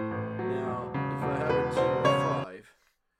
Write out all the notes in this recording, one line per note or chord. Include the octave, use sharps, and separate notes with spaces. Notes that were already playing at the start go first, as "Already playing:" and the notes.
Already playing: A2 A3 C5
A1
F#3
E1
C#3
E1
E2 B4
E1 C5
C#3 C#5